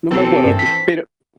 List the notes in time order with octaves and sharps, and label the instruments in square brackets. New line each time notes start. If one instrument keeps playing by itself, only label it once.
[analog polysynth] E3 C4 A4
[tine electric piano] G2
B6